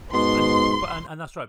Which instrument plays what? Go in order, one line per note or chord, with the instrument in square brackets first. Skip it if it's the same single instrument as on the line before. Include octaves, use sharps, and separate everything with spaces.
[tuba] G#2 [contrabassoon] B2 [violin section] C6